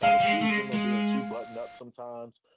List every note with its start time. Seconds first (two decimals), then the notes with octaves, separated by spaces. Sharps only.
0.03 G#3 F5
0.20 G3
0.26 G#3
0.41 A3
0.50 G#3
0.73 G#3